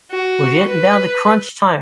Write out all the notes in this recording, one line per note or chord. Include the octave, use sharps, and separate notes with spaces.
F#4
B4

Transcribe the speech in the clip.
we're getting down to crunch time.